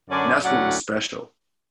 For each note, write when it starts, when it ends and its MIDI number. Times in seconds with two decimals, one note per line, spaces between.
0.10 0.35 42
0.10 0.35 50
0.10 0.35 61
0.10 0.35 62
0.10 0.35 74
0.44 0.76 38
0.44 0.76 45
0.44 0.76 54
0.44 0.76 61
0.44 0.76 74
0.44 0.76 78